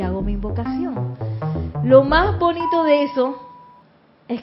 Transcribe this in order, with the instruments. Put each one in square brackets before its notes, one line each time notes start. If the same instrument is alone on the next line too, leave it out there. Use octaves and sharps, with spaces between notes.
[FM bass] E2
F1
F#2
C4
B2
A2
D#3
E2
D3
B2
G1
F#2
[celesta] B5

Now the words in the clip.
hago mi invocación lo más bonito de eso es